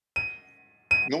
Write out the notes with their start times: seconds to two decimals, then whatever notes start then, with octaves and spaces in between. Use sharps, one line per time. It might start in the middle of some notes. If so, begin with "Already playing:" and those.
0.16 D#7
0.91 D#7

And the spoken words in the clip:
Não